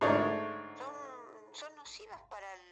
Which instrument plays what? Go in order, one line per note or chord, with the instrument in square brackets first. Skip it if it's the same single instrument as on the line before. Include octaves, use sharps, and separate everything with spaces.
[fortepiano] G#2 D3 A3 A#4 C#5 D5